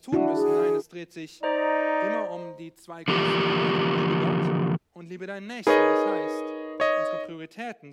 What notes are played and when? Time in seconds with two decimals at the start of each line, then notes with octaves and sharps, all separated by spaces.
0.12 D4 E4 F#4
0.35 G#4
1.43 D#4 C5 D5 D#5 A#5
3.08 D3 E3 F3 A#3 D4 G4
5.67 D#4 G#4 A#4 B4 C#5 D#5
6.80 C#5 D#5